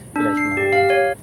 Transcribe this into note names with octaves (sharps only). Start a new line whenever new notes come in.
D4
C7
G4
F5
C#5